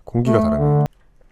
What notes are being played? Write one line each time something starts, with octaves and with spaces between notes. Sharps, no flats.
A3
D3